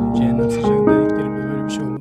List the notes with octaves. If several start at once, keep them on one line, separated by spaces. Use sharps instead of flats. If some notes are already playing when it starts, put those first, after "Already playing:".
Already playing: C2 A#2
A#2
A#4
G#3
D#4